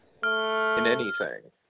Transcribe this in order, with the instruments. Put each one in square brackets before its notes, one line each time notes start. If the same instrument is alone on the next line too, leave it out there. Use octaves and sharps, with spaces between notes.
[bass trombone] A3 [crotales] F6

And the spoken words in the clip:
in anything,